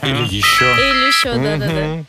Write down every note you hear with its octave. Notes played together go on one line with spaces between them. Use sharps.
F7
D#6 E6 A#6 B6 G7
G#6 D7 E7
E6 C7
B6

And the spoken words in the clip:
Или еще. Или еще, да-да-да.